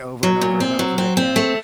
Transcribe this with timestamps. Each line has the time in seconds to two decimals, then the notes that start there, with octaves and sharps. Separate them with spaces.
0.23 F#3
0.41 A#2
0.60 C4
0.79 F#3
0.98 C4
1.17 C4
1.36 A3